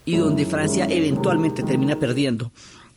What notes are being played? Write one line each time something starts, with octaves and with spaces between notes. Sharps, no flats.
F#2 D#3 G#3 C#4 E4
F#2 D#3 G#3 C#4 E4
C3 D#3 G#3
C3 D#3 G#3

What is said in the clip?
y donde Francia eventualmente termina perdiendo.